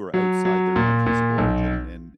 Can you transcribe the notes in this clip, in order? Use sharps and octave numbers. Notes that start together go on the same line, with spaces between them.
F#3
F#3
A#2
A#2
B1